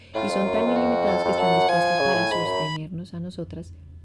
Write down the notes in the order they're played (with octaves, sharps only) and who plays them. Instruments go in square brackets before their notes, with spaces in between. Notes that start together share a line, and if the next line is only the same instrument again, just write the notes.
[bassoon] A2 [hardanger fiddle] F4
[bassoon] F2
F#2
F#2
F2
[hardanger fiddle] F#4
A4
[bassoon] F2
[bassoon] F#2 [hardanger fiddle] F#5
[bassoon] F3 [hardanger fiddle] G#5
[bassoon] C#3
A2
[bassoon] G#2 [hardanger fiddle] B5
[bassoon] F#2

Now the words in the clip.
y son tan ilimitados que están dispuestos para sostenernos a nosotras